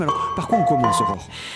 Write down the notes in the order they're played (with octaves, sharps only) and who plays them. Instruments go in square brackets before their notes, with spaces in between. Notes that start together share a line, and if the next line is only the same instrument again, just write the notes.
[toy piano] C#6
F5
C6